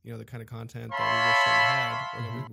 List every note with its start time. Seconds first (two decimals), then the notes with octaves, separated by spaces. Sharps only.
0.92 C#5 E5 F5 A5 B5 C6